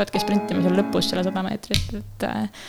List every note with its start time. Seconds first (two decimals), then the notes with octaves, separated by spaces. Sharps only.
0.14 G#3 G#5
0.34 A2
0.54 C#4
0.75 A2